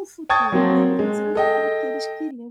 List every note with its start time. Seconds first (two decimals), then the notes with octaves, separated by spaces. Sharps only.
0.29 G5 A5 C#6 D#6 G#6 A6
0.52 F#3 A#3 C4
0.99 G#3
1.35 A4 D#5 G5